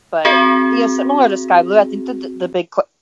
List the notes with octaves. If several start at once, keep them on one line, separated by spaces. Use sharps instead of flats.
C4 F#4 G#4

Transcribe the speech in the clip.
But you know, similar to Sky Blue, I think that the, the big